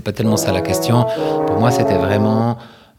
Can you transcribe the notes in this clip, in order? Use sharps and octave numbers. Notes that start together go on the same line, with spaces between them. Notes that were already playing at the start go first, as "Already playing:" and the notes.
C#2 E3
C#3
F#3
A3
C#2 D#3
C#3
C#3 F#3
A3
A2 C3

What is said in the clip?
pas tellement ça la question. Pour moi, c'était vraiment,